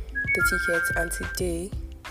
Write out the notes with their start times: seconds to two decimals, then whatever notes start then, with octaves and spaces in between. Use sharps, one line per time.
0.16 G#6
0.27 C#7
0.39 F6
0.51 G6